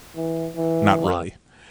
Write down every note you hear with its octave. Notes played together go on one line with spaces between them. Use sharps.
E3
E3